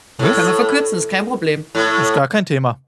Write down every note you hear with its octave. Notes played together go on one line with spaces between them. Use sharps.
A2
A2